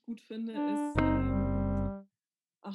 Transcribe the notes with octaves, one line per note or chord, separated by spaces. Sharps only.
D4
F#1 B2 C4 D#4
G3